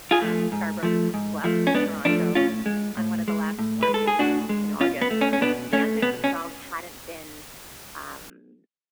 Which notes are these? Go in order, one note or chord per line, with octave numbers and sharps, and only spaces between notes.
F4 G#4
F3 A3
G#2
F3 A3
G#2
F3 A3
C#4
G#2 B3 D4
F3 A3 B3 D4
A2 C#4 F4
G#3
A2
G#3
A2
B4
G#3
A4
G#4
A2 D4 F#4
G#3
B2 C#4 F4
B3
A3
C#4
C#4
B2 B3 D4
A3 C#4
B2 B3
C#4